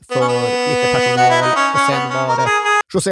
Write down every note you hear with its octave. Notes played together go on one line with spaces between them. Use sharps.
B3
C#4
B3
F#4
E4
D#4
C#4
C#4
B3
C#4
A#4
A#4
G#4
G#4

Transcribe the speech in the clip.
för lite personal och sen var det José